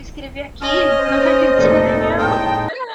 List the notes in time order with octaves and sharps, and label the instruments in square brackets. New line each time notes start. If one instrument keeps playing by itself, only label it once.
[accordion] C#4 F6 [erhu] D#5
[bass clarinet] C5
[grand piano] F1 A#2 D5 [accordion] D#4 A4
[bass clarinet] A2 [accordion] G#3 D#4 [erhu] G5 [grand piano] A5 D#6